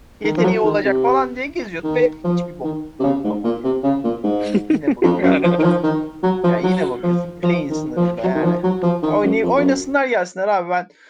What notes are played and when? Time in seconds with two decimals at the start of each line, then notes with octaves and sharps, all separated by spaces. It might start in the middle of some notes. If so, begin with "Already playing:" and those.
0.24 D#3
0.38 F3
0.44 F#3
0.64 D#3
0.84 C3
1.84 D#3
2.24 F3
2.64 D#3
3.00 C3
3.03 C#3
3.24 G#2
3.44 A#2
3.64 C3
3.83 C#3
4.04 A#2
4.24 G#2
5.04 F2
5.23 F#2
5.43 F3
5.59 D#3
5.64 F3
5.83 D#3
6.23 F#3
6.44 F3
6.63 F#3
7.03 F3
7.43 F3
7.70 D#3
7.96 F3
8.23 F#3
8.35 D#3
8.44 F3
8.63 F#3
8.83 F3
9.03 D#3
9.23 F#2
9.43 F2
9.57 F2
9.62 F#2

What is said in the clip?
yeteneği olacak falan diye geziyorduk ve hiçbir bok olmadı ya. Yine yani evet. Ya yine bakıyorsun play'in sınırında yani. Oynay oynasınlar gelsinler abi ben